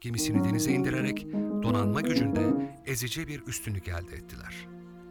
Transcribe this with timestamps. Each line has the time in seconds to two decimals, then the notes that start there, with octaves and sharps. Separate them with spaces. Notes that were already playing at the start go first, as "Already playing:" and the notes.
0.18 D#3
0.34 F#3 C#4 F#4
0.51 D#3
0.68 F#3 C#4 F#4
0.84 D#3
1.00 G#3 D#4
1.17 D#3
1.33 G#3 D#4
1.50 G#3
1.66 B3 E4
1.83 G#3
1.99 B3 E4
2.16 C#3
2.33 E3 A#3 D#4
2.49 C#3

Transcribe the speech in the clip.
gemisini denize indirerek donanma gücünde ezici bir üstünlük elde ettiler.